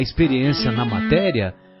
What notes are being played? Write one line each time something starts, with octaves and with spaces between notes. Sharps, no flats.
C2
E3
A3
G#4
A3
E5